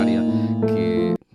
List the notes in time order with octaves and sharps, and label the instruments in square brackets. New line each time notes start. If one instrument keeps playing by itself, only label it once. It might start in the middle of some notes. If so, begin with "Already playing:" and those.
Already playing: [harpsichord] A#2 [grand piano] D#4
[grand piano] A2
A3
F3